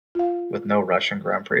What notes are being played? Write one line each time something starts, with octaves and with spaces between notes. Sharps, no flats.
F4 F5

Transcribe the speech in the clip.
with no Russian Grand Prix.